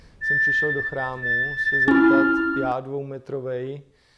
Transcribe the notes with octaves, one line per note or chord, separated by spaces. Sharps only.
A6
A6
C#4 E4 F6